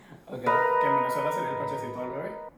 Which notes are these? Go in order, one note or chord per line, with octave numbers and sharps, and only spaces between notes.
A#4 B4 D#5